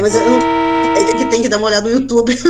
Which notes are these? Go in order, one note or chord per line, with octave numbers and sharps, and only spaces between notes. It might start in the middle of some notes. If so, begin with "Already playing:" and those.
E4 A#4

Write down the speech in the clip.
Mas eu não tem que, tem que dar uma olhada no YouTube